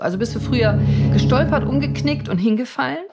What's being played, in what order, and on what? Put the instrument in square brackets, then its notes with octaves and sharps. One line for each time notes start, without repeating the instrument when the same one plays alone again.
[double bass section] D2 G#2 C#3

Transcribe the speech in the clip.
Also bist du früher gestolpert, umgeknickt und hingefallen.